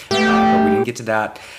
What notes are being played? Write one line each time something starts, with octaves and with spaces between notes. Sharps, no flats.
A3 B3 G4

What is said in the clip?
uh, but we didn't get to that.